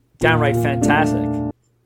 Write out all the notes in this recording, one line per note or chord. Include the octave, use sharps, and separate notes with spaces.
A#2 F4
A#2
A3 D4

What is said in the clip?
downright fantastic.